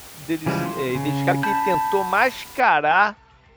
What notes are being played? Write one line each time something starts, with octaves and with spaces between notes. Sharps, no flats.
C#3 E3 F3 G3 G#3
C6
C#3
A5 B5 G6